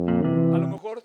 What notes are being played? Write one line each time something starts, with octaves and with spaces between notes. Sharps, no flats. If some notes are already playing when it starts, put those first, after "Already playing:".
Already playing: F2
A#2
C3 E3